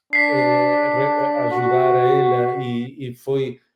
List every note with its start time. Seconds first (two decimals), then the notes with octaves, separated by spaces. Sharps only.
0.13 D4 B6 C7
1.51 F#4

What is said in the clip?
eh, ajudar a ela e, e foi